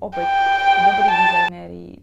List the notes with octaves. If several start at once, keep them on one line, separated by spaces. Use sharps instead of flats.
G5
A5